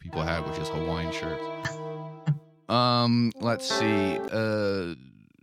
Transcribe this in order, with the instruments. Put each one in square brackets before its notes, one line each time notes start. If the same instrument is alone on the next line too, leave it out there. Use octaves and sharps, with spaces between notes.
[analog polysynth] D#3 [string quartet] E4
[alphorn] C4
[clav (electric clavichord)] A3 [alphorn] C#4 [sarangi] G4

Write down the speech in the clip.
people had, which is Hawaiian shirts. um, let's see. Uh